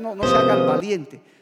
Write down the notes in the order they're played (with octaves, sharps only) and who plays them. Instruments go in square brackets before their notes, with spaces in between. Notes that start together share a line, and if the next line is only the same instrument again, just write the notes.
[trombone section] C3 G#3 A#3 [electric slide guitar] F3 B3 C#4 [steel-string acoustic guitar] C5 [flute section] D#6